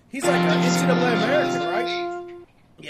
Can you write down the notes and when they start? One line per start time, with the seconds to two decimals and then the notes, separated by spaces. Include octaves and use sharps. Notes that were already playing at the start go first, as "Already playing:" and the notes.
0.24 C3 D#3 F3 D4 F4